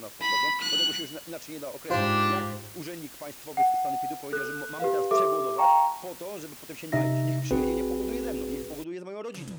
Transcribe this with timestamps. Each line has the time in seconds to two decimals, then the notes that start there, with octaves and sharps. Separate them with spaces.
0.21 B5
0.61 F#6
1.90 G#2 D4 F4 G4 C5
3.57 F#5
4.33 A4 F#6
4.80 G4 B4 F5
5.11 G4 A4 E5 D6
5.58 F5 G5 A5 A#5 C#6
6.92 C3 D#4 E5 A#6
7.51 A1 C4 F#4 G#4 B4